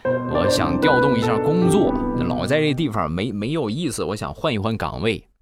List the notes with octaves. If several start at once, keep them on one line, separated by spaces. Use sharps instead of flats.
B2 C5
D4 D5
C5
C2
B3 B4
B2
A4
D4
C2 G4
B3
B2